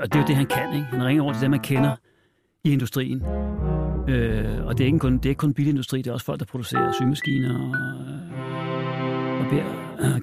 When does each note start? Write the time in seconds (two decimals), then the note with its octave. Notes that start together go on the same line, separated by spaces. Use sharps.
0.11 D2 A#5
0.50 B4 G5 G#5
0.92 F#4
1.28 A2
1.75 G#2 A3
3.21 C#2 F3 G#3
3.58 B1 D#3 F#3
3.97 D#2
4.30 D#1
4.72 A2
5.05 A1
6.74 F4 G4 G5 E6 A6
7.22 B6 G7
7.74 F#6
8.32 C3 E3 C4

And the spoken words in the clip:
og det er jo det, han kan, ikke? Han ringer rundt til dem, man kender i industrien. Øh, og det er, ikke kun, det er ikke kun bilindustri, det er også folk, der producerer symaskiner og øh,